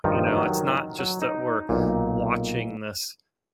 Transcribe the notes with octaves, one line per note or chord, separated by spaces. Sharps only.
G2 D#3 F3 D#4
D#3 F#3
F#3
D#4
B1 A#2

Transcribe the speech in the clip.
You know it's not just that we're watching this